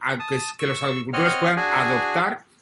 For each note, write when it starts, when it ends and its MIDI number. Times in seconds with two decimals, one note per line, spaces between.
0.19 0.51 81
0.19 0.51 87
0.60 1.01 85
0.60 1.01 88
1.13 1.49 60
1.13 1.49 73
1.13 1.49 75
1.13 1.49 78
1.13 1.49 89
1.56 2.19 62
1.56 2.19 66
1.56 2.19 68
1.56 2.19 80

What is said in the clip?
que, que los agricultores puedan adoptar